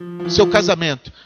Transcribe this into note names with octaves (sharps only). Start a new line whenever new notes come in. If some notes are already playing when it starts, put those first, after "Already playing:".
Already playing: F3
F3
E3
F3